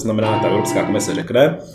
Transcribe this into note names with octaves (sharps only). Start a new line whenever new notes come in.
C3 D4 E4 F4 G5 A#5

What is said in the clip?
znamená, ta Evropská komise řekne,